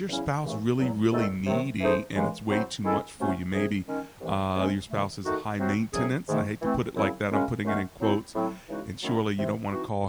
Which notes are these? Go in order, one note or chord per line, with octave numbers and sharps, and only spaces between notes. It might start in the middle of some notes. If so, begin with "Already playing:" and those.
E2 C#3 F#3 C#4 E4
D#2 C#3 E3 A3
E2 D#3 F#3
E2 D#3 A3 D#4 A4
C3 D#3 F#3
E3 A3 D#4 G#4 C5
D#2 C#3 E3 G#3
A2 F#3 C4 F#4 C5
D#3 G#3 C#4 E4 A4
C3 F#3 A3 C#4 E4
C2 C3 F#3 C#4 G#4
D#3 G#3 C#4
C2 C3 E3 G#3
C3 D#3 A3 C#4
C2 C3 D#3 A3
D#3 A3 D#4 F#4
C3 F#3 C4 F#4
C2 C3 F#3 C#4 G#4
G#2 D#3 A3
E3 A3 C4
F#2 C#3 F#3 C4 E4
F#2 C#3 G#3 C#4
F#2 D#3 A3 C#4 F#4
F#3 C4 E4
A2 F#3 C4
C#3 E3 G#3 D#4 F#4
D#3 F#3 A3 C#4 E4
C3 D#3 A3
E3 C4 D#4 F#4